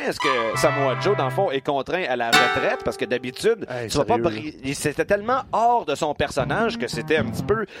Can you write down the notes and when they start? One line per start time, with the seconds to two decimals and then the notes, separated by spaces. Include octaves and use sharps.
0.20 G#4 B5 C6 D6
0.54 C3 F#4 A4 E5
0.93 G3 E4
2.33 G4 A4 F#5
6.39 C2 D3
6.60 A#3
6.93 D#3
7.17 F2 A2 A3
7.39 C3